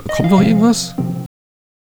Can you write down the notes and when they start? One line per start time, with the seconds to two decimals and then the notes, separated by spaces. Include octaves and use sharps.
0.09 D#5
0.24 F5
0.38 C3 F3 C4 F5
0.98 C3 F3 C4